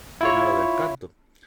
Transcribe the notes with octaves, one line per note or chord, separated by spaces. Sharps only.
E4 F4 C#5